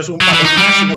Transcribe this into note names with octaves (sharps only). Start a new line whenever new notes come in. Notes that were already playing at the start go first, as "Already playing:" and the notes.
F#3
E3
D#4
G3